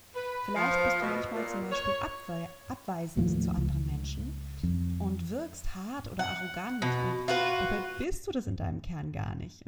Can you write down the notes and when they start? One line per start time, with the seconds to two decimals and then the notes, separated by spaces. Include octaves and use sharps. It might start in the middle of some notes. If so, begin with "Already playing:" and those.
0.15 B4
0.56 F3
1.01 B2
1.35 A#2
1.71 C#5
3.17 D#2 A2 F3
3.58 C#2
4.63 F2
6.19 F#5
6.82 B2
7.28 F4 F#4 B4